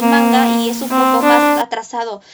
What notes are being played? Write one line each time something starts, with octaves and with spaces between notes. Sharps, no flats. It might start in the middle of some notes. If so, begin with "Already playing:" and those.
Already playing: A#3
C4
D4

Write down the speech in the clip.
el manga y es un poco más atrasado.